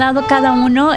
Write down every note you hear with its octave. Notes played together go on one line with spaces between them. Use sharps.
A4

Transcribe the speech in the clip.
lado cada uno